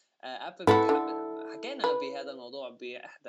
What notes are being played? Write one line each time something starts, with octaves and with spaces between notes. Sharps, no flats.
B3 E4 F#4 A4
D3
B4